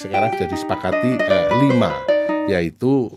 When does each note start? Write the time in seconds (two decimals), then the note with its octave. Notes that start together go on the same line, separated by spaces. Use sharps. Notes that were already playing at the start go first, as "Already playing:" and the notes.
Already playing: D4
0.14 G4 G5
0.32 G4
0.52 D#4
0.72 B4
0.91 D4 D#5
1.11 D4
1.19 D#5
1.30 B4 D5
1.51 B4
1.69 B4 C5
1.90 B4
2.08 D#4 D5
2.29 D#4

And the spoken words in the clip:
sekarang sudah disepakati eh, lima, yaitu